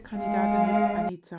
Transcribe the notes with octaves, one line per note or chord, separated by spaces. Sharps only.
G#3 F5